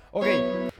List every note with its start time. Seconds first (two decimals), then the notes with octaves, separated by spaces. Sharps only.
0.21 F#3 B3 E4 B4 C#5
0.53 F#3 B3 E4 B4